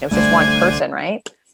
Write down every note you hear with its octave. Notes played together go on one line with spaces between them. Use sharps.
C2 D3 G3 A3 D4 C5 G#5